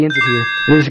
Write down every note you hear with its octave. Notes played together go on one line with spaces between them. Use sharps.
G6
C7
D6
G#6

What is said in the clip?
he ends it here. It, is,